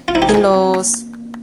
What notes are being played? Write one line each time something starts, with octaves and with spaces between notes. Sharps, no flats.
F4
E4
G4
G#4